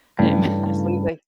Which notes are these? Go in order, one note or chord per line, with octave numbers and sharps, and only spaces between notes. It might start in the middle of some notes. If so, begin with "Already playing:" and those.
G2 C#3 E3 A3 C#4